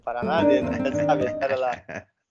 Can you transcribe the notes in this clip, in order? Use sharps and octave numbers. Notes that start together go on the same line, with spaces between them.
F#3 A3
D4 D#4 A#4
E2 A#3 C4
C4
D#3 D4
D#5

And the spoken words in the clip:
para nadie, ¿no? Ya sabes, era la,